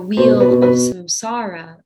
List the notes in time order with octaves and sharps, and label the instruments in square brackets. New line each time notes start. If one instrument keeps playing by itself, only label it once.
[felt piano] B2 C5
B2
B4
B2
B4
B2